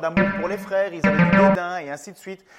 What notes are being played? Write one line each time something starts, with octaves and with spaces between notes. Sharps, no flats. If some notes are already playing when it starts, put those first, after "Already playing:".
G3
G3
F3
G3